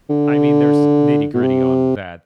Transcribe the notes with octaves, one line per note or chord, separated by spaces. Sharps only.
D3
B2
C3